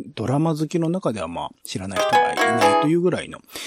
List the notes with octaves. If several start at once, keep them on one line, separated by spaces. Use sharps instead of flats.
G#3 G4
B3 G#5
A#3 E4 F#4
E3 D4 G#4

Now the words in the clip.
ドラマ好きの中ではまあ、知らない人がいないというぐらいの、